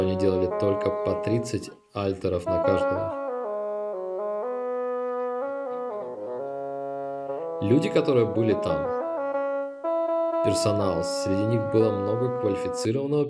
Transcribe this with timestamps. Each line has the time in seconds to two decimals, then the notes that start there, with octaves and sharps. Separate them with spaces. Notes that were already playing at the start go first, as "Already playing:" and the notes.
Already playing: F#3
0.51 G#3
2.46 E4
2.64 C#4
2.80 C#4
2.96 E4
3.12 C#4
3.28 B3
3.45 G#3
3.94 F#3
4.19 G#3
4.43 B3
5.42 C#4
5.66 B3
5.91 G#3
6.02 B2
6.15 G#2
6.27 B2
6.39 C#3
7.28 C#3
7.38 E3
8.35 F#3
8.52 G#3
8.69 C#4
8.85 B3
9.01 E4
9.18 C#4
9.34 C#4
9.84 E4
10.08 E4
10.32 E4
10.82 C#4
11.80 B3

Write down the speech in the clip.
они делали только по 30 альтеров на каждого. Люди, которые были там, персонал. Среди них было много квалифицированного